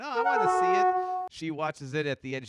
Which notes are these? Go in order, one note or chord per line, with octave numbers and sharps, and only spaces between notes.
A#4
F#5
A4
F#4